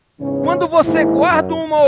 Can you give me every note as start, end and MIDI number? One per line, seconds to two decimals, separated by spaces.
0.20 0.63 40
0.20 0.63 44
0.20 0.63 49
0.20 0.63 52
0.20 0.63 61
0.20 0.63 73
0.85 1.24 44
0.85 1.24 51
0.85 1.24 58
0.85 1.24 64
1.30 1.53 42
1.30 1.53 54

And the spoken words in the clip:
Quando você guarda uma